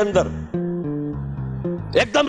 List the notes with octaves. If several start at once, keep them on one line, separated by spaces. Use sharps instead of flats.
D#2
F3
D3
C#2
C2
F3
G#1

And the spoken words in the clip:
اندر ایک دم